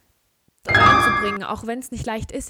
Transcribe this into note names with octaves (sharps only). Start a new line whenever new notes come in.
C7
G#6
D#6
D6